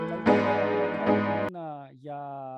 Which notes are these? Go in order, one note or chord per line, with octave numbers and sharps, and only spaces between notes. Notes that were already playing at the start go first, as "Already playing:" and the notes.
Already playing: E3 A3 B4
G#2 G#3 B3 D4 G#4
G#2 G#3 B3 D4 G#4